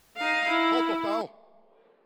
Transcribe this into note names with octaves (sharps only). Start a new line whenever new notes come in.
D#4 F5
E4